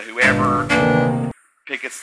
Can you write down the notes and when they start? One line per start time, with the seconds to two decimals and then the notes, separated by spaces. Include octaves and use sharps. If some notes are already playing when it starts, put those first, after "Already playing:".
0.22 G1 G2 A#2 G#3
0.70 D2 C3 D#3 E3 A#3 D4